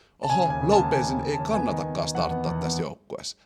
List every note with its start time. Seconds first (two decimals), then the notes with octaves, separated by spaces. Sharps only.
0.23 A5
0.30 C#3 G#5
0.46 D#2 G#5
0.61 C#3
0.71 D#2 A5
0.92 D#2 G#5
1.08 D#2
1.22 D#2
1.32 A5
1.39 D#2
1.53 B3 G#5
1.69 D#3
1.84 B3
2.00 D#3
2.15 E2 F#5
2.31 B3
2.46 E2
2.61 B3